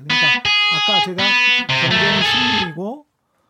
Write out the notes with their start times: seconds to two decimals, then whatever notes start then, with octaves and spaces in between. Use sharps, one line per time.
0.10 B3
0.46 G#4
1.19 B3
1.69 C3
1.91 D#3 A3
2.21 G#4 A4